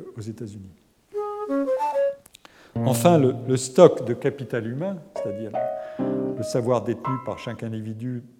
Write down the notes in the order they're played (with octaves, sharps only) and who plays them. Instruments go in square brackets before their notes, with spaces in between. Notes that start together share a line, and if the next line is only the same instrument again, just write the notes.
[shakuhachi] G#4
C#4
C5
A5
C#5
[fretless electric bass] A#2
[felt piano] C#5
C#5 D#5 E5 F#5
C3 D#3 G3 C4 D4
D#5
B5 C6 E6